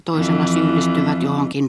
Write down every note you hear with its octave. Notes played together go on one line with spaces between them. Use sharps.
F2 E3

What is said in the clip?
toisella syyllistyvät johonkin